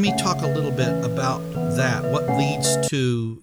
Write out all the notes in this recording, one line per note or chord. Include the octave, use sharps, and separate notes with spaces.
C#3 A3 C#4 C#5 F#5
B4 E5
E3 C#4 B4 E5
A4 C#5
C#3 E3 B3 B4
A4 C#5
B4 E5
C#3 A3 C#4 C#5 F#5
B4 E5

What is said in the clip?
me talk a little bit about that, what leads to